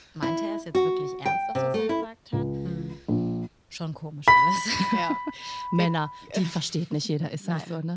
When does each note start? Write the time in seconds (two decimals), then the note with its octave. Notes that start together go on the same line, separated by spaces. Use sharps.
0.23 E4
0.75 F#4
1.26 G5
1.55 C3
1.74 A3
1.89 E4
2.33 C#2
3.08 A#1
4.28 B5 B6